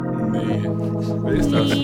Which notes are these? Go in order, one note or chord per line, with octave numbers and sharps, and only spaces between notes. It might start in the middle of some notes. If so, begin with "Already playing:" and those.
Already playing: C3 F3 A#3 D#4
A2 E3 G#3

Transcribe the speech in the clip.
Nee. Wer ist das?